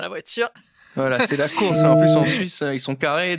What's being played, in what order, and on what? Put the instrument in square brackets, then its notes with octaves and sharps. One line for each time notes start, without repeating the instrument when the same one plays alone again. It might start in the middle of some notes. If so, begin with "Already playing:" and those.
[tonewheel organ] D#3 [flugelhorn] E5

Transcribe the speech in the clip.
la voiture. Voilà, c'est la course. Hein. En plus, en Suisse, ils sont carrés.